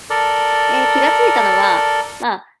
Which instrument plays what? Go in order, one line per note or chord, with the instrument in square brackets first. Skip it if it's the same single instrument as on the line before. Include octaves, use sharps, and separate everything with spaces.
[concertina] A4 A#4 D5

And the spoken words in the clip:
で気がついたのは、まあ、